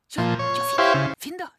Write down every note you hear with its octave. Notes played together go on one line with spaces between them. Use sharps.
A#2 F3
C#5
E4 G4 C5 C#5 F5
C#3